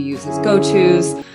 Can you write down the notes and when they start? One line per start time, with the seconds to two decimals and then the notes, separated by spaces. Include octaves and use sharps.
0.24 D3 C#4 E4 G#4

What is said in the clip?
use as go-tos.